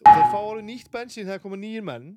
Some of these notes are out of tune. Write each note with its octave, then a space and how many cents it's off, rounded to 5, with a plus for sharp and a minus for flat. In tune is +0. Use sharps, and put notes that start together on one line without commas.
G#5 +20